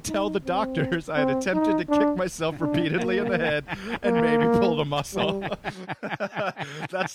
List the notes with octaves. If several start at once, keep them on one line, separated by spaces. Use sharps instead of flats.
D#4
C4
C4
D#4
D4
D4
A#3
A#3
G3